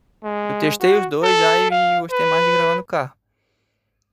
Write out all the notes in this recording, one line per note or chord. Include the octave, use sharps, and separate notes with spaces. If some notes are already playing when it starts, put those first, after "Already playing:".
G#3
F#4
A4
F5
B4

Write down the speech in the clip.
Eu testei os dois já e gostei mais de gravar no carro.